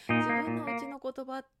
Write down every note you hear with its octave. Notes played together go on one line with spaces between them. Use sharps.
A#2 D#4
A#3
A#2
A#3